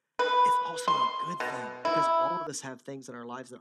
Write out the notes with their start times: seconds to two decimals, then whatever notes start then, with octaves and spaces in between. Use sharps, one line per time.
0.19 B4
0.88 C6
1.40 B2
1.85 E4